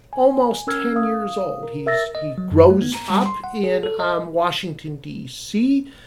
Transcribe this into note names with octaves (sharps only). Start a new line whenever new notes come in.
G#5
C#4 A#4 E6 F6 G#6
F5 D#6
A#4
A#4 E5 E6 A6 A#6
D#5
F#3
F#2
A3
B3
A#5
G3
C6
F#5
G#4
A4
D#5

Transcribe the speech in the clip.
almost 10 years old. He's, he grows up in um, Washington, D.C.